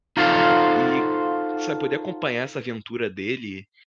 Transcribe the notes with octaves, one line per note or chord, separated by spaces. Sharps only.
D#4 F4 F#4 A4 C5 F5